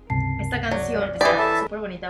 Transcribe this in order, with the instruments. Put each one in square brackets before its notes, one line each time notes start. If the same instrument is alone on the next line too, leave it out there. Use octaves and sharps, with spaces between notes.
[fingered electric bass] C#2 G2 C3 [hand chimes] A5 C7
[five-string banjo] F#3 [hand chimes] D5
[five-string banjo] E3 D5 [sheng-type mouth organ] E4 G4 G#4 [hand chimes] B5 B6
[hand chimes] A4 C#5 B5 [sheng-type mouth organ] E5 A5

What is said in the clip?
Esta canción está súper bonita.